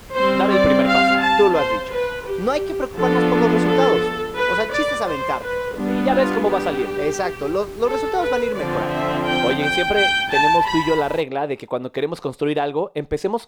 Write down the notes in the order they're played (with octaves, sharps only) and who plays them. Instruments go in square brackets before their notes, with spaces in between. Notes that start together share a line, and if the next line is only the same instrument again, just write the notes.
[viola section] G3 C4 C5
D5
F5
A5
C5
B4
G4
F3 B3 D4 A4
A4
B4
D5
C5
B4
G3 B3 D4
F4
G4
A4
B4
D3 F3 C4 D5
E5
G5
G5
G5
A5
B5